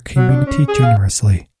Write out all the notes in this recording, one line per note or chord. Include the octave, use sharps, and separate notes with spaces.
F#3
D4
C#4
G#4
F5